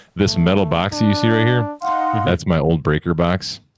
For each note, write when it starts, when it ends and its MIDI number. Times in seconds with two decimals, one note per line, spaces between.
0.25 0.82 57
0.92 1.73 62
1.82 2.29 63
1.82 2.30 77
1.82 2.29 78
1.82 2.29 84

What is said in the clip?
This metal box that you see right here, Mhm. that's my old breaker box